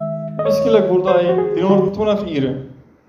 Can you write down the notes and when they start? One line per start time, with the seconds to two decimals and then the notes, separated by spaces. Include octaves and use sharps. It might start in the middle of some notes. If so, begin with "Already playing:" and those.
Already playing: D#3 G#3 E5
0.39 D#5
0.45 C#5
1.08 C5
1.29 F#4
1.38 G#4
1.69 D#3 F#3 F#4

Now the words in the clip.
en beskiklik word daai 320 ure.